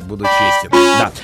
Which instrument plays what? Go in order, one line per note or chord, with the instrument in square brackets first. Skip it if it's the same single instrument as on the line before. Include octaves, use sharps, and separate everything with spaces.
[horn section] D5 G5 B5
[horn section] C#4 [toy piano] F4